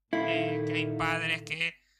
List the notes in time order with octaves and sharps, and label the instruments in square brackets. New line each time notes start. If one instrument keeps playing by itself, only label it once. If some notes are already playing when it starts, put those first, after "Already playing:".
[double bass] A#2 D#3 [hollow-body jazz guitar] E4 [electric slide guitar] A4 F5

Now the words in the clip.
eh, que hay padres que